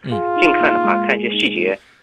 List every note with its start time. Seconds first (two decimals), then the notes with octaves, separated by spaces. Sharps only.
0.12 F4 G#4
0.36 D#4
0.61 A#3
0.85 G#3
1.09 G#4
1.34 D#4